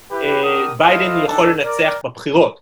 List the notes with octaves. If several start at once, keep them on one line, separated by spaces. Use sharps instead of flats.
E4 G4 B4
D4 G4 A#4 F#5 D#6
E4 F4 A4 C5 D#5 F5
D4 D#4 A4
A#4 D5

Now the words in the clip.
אה, ביידן יכול לנצח בבחירות.